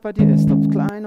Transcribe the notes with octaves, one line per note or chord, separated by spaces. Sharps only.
D#3 G#3 C#4
D#3 G#3 C#4